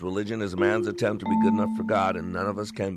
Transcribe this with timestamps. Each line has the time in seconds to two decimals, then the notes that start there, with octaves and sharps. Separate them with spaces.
0.58 F4
1.26 A3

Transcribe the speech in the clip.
Religion is man's attempt to be good enough for God, and none of us can